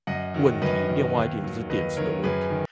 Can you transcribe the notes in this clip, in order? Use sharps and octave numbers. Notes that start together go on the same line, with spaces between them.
F#2 D#5 F#5
D#3 F#3
F#2 B4 D#5
D#3 F#3
D#2
D#3 F#3
D#2 B4 D#5
D#3 F#3 A#4 C#5
F#2 G#4 B4
D#3